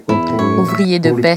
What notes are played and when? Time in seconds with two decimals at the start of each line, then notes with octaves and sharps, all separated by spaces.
0.09 E2 E4
0.39 F#2 C#5
0.68 E5